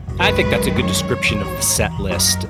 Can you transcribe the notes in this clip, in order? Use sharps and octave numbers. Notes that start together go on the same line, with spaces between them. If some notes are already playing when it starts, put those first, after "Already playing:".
F#2 D#3 G#3 B4
C#5
G#2 D#3